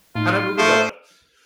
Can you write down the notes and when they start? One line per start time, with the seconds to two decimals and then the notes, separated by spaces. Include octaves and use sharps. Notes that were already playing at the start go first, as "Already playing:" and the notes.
0.15 A2 D#4 F4
0.58 F3 A3 C5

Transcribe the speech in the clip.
hat halt nur gedauert.